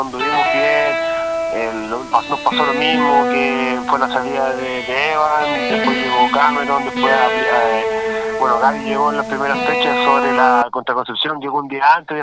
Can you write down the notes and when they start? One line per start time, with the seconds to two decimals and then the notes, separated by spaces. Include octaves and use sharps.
0.21 A4
0.33 F#4
0.46 E4
2.11 D4
2.52 B3
2.93 B3
4.59 A3
5.42 D4
5.55 B3
5.70 A3
5.84 B3
6.97 B3
7.07 A3
9.54 B3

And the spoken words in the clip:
anduvimos bien nos pasó lo mismo que fue la salida de, Evan, después llegó Cameron, después, eh, bueno, Gaby llegó en las primeras fechas sobre la contraconcepción, llegó un día antes de